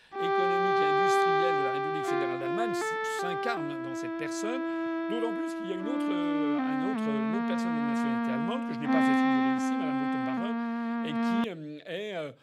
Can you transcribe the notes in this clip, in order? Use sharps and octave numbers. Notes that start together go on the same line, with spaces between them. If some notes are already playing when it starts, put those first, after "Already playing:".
G4
F4
F4
A4
G4
E4
D4
C4
A3
A#3
C4
C4
A#3
A#3